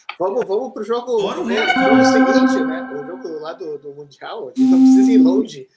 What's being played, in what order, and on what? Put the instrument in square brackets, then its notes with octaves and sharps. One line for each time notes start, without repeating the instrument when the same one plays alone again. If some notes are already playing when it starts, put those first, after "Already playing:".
[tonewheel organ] F#5
C4
[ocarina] C4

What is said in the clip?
vamos, vamos para o jogo, o resto, jogo né? seguinte, né? O jogo lá do, do Mundial. A gente não precisa ir longe.